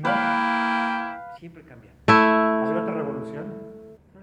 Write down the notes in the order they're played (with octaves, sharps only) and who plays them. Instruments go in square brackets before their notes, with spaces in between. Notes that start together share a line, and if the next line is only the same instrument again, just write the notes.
[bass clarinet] A#3 [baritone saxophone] E4 [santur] B4 F5 [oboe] G5
[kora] A3 E4